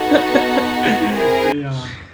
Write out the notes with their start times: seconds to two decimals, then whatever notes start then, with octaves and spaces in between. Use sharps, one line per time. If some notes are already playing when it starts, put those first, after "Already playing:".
Already playing: B3 D#4 F#4 A4
1.14 C4 E4 G#4 A#4